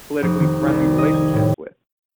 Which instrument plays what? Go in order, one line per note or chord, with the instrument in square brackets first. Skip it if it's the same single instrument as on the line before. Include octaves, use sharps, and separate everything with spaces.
[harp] F1
D#3
C2
D#5
G#6
A2